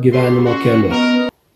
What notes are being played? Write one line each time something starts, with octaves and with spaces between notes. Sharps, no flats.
A3 G4 C6
C#4 F#4
B3 A#4 D#5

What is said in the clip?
gyvenimo keliu.